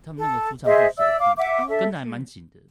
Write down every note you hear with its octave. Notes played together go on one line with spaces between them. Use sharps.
A4
G#4 C5 D#5 E5
D5 E5 E6
F5 D6
E5 F#5 D6
A4 E5